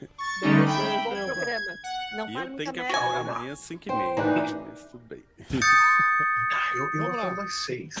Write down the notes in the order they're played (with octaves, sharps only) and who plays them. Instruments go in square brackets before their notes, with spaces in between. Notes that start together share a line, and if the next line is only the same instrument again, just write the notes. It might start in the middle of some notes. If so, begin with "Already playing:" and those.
[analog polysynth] C#6 A6
D3 G3 A3 C#4 D#4
E5 G5 B5
G#6
F#5
[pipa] F#4 G#5
[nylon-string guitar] C5 G5
[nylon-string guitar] E3 D4 D#4 [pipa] A#3
[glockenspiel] D#6 G6 A6 C#7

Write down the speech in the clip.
Beijo, Beijo, bom Elba. programa. Não E fale eu tenho que acordar amanhã às 5 e meia, né? Mas tudo bem. Ah, eu eu acordo às seis.